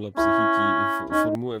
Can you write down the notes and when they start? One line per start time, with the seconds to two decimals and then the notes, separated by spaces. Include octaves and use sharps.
0.17 C#4 E4
1.11 C#4 D#4